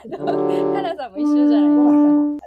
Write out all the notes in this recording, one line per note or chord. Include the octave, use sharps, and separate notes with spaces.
D3 F#3 F4 G4
D4